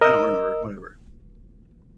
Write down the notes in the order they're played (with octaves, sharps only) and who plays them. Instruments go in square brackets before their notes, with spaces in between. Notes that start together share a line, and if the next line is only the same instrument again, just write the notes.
[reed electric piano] A#4 D#5 E6